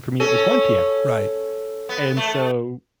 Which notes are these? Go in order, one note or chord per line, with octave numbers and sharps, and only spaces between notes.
C#4 A4
B3
A3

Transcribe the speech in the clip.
for me; it was 1 p.m. Right. And so,